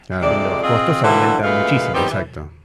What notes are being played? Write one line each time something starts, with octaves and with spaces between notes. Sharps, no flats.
F2 C3 G#3 D5
C4 F4 G#4 D#5
D3 E3 F#3 A#3 D4 E4
F#2 A#2 G#3 A3 B4 F5
D#3 G3 B3 C4 G4
E3